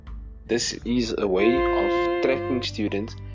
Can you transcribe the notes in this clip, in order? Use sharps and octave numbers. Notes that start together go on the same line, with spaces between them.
F4 C5